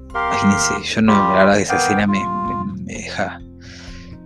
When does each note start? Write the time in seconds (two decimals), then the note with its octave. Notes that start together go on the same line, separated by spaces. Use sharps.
0.15 G4 A#4 F5 C6
1.07 G3 F4 G4
1.69 A#3 B3 F5 G5
2.08 F4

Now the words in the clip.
Imagínense, yo no, la verdad que esa escena me, deja.